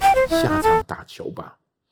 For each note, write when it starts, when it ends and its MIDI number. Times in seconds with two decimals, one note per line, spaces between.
0.02 0.15 79
0.15 0.24 72
0.30 0.47 64
0.48 0.61 63
0.63 0.76 69